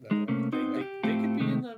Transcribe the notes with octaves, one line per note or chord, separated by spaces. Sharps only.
G#3 D#4
C3 A3 A#3 C#4
B3 C4 D#4 C5
G4
A2 A3 C4 F4 G4 A4
C3 D#3 G#3 A3